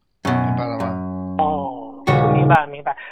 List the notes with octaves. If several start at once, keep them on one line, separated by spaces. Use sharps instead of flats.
F#2 B2 C#4
F#2
D#1 C#3 G3 F#4 C#5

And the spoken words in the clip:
明白了吗？哦，明白明白。